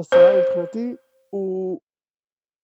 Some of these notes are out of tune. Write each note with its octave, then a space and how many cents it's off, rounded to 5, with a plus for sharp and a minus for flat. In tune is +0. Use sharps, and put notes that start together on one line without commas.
C5 +15